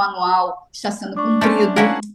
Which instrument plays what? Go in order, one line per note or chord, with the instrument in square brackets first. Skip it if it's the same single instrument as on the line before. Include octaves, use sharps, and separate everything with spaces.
[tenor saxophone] D4 [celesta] C#6 D6
[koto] A3 C4 C#4 [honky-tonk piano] A5
[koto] C#4 E4 A#4 [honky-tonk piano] G#4 F#5 A5 [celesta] F5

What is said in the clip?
anual está sendo cumprido,